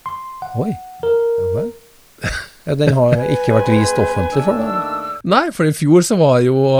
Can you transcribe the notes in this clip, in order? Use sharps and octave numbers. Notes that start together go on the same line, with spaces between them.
C6
F#5
A#4
B4 G#5
G#3 C4 C5
D#2 A3 D4 E6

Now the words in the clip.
Oi. Ja vel. Ja, den har ikke vært vist offentlig før, da? eller? Nei, for i fjor så var jo